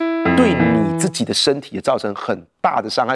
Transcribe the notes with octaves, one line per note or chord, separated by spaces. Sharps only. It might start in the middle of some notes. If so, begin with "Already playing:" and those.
Already playing: E4
F2
E3